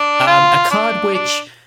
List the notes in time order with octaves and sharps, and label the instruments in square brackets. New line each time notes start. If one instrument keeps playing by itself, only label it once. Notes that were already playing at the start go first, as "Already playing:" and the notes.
Already playing: [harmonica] D4
F4
D4
D4